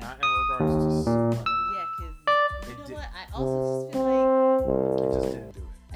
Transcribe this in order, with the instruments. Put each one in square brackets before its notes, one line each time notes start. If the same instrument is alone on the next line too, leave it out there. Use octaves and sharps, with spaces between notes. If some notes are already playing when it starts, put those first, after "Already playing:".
[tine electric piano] D#6
D#2
A#2
E6
D5
[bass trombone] C3
C4
C2